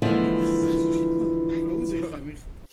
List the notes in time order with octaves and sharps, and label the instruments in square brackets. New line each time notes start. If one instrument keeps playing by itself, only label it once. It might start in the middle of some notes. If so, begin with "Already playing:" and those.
[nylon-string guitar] D3 E3 F3 G#3 A#3 E4